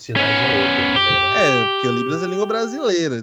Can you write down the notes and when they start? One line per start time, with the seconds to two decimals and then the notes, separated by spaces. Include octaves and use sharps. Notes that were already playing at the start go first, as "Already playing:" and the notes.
0.17 B3 C#4
0.96 G4